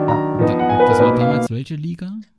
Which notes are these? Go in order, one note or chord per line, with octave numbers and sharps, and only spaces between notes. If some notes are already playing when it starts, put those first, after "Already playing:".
Already playing: D#3 F#3 D4
A#5
F3 B3 D#4
F#5
G#5
B4
A#4
B2 A#3 D#4 B4
F5
F5